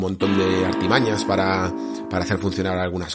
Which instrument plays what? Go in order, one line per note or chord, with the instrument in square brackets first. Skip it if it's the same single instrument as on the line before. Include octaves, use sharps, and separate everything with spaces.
[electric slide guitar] C#4 E4 G4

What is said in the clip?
montón de artimañas para, hacer funcionar algunas